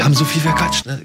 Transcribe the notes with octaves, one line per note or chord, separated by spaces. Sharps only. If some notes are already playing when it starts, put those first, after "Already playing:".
Already playing: A2
D4 C#6
C#2 B5
C#6
B5